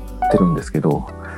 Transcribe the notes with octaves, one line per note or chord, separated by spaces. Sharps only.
F#5
D5
C#6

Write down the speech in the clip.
てるんですけど